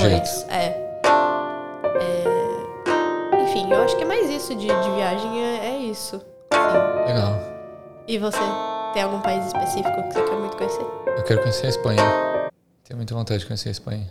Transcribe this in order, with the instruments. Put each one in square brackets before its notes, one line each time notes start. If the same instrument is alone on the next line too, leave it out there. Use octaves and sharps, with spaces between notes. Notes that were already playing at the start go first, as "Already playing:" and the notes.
Already playing: [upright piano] D#5 F5
F5
D#5
[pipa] C3 F3 A3 D4 [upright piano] D5
[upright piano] D5
C5
A#4
[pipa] D3 G3 C4 D#4 [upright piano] F4
[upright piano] G4
C5
A#4
[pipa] C3 D#3 A3 [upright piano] C5
[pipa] D3 A3 D4 F4 [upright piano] D5
[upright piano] D#5
D5
D#5
[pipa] D#3 A3 C4
[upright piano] F5
G5
F5
[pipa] D3 F3 A3 [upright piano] A4
[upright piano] A#4
C5
C5
A#4
[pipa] C3 D#3 A3 D#4 [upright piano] C5
[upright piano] D5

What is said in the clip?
jeito. É. É, Enfim, eu acho que é mais isso de, de viagem, é, é isso. Assim. Legal. E você? Tem algum país específico que você quer muito conhecer? Eu quero conhecer a Espanha. Tenho muita vontade de conhecer a Espanha.